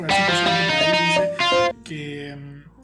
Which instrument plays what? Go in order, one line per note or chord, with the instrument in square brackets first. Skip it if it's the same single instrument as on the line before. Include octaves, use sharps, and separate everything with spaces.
[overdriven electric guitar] G3 [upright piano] G5
[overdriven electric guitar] F3
[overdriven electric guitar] G3 [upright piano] F5
[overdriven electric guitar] D#4
[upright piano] D#5
[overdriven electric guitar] D#4
[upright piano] D5
[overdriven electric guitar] F4
[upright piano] C5